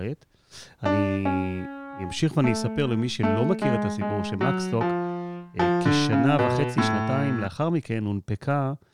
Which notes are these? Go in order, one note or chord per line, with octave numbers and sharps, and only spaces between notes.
D4
C#4
A3
A3
G#3
G#3
F#3
F3
F3
D3
C#3
B2
A2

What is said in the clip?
עת. אני אמשיך ואני אספר למי שלא מכיר את הסיפור, שמקסטוק, אה, כשנה וחצי, שנתיים לאחר מכן, הונפקה